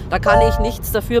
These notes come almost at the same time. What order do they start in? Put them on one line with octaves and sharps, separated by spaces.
D5 F5 A5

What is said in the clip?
Da kann ich nichts dafür